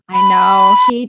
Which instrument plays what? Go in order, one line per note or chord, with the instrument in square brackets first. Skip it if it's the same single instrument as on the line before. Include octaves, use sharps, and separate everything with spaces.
[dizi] B5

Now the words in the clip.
I know. He